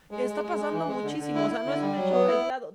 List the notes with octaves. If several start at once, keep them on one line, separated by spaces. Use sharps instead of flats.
G#3
G#3
G#3
G#3
E3
G#3
D3
D3
E4
E4
D3
G3
F#3
B3
E4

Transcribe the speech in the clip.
está pasando muchísimo, o sea, no es un hecho aislado.